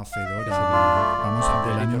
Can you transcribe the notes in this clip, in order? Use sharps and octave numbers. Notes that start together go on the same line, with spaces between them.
F5
E5
D#5
D4 D5
F4
A3
A3
C4
E4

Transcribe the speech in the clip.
A, Fedora. Vamos del año.